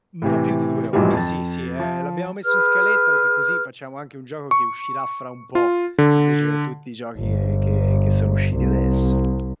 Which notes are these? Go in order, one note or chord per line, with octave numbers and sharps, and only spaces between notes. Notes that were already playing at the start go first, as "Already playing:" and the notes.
A2 C3 E3
A#1 G#2 B2 E3 F#3 G3
F2 A6
F3
G#4 B4 F6
C#6
F4
D3
G1
C2